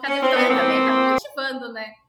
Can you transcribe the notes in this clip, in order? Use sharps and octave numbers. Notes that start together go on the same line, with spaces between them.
C#4
C4
B3
A2 F3 G#3 A#3 C4